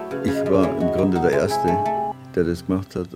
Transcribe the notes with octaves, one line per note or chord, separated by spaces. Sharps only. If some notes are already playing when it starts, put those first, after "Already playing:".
Already playing: F#3 A3
C#3 B4
C#3
D#5
F#2 C#5 D#5
E3
F#4 D#5
D#4
D#4 F#5
G#3 E5
E4 G#5
A3
A3